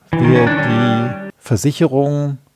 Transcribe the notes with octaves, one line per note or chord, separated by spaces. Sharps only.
E3
D#3
C#4
D4
G3